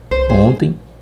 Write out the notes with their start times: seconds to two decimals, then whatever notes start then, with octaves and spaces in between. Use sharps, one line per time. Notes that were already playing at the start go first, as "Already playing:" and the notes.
0.11 C2 C5
0.29 D4 G#4 C5